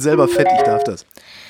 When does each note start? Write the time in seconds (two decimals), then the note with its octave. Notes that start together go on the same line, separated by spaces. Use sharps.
0.12 F4
0.35 C#5
0.46 F#5
0.58 G#4 F5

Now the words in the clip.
selber fett, ich darf das.